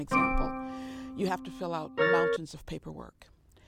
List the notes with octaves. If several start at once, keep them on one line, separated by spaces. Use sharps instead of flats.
C4 D6 D7
A#4 C#5 F6 A6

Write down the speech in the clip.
example, you have to fill out mountains of paperwork.